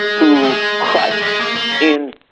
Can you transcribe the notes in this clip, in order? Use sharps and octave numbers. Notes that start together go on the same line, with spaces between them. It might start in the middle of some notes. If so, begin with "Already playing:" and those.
Already playing: G#3
G#3
A3
G#3
A#3
A3
G#3
G3
G#3
A#3
A#3
C#4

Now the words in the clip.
through Christ in